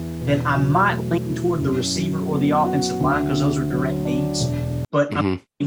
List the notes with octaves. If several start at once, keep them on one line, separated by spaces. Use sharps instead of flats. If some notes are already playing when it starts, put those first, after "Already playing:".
Already playing: E2
B2
F#3
A3
E4
F#2
F#3
B3
F#4
D2
D3
F#3
D4
E1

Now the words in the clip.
then I might lean toward the receiver or the offensive line because those are direct needs. But mm-hmm.